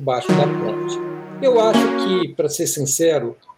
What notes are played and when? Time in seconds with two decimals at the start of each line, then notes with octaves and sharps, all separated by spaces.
0.24 F#4
0.29 D#3 F#3 F4
1.51 D#4
1.62 F4
1.73 A#3 C#4 F#4